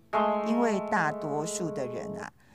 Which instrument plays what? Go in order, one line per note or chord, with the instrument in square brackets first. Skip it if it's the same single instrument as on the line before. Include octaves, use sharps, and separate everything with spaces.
[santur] G#3 A3 E5 C6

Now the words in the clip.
因为大多数的人啊，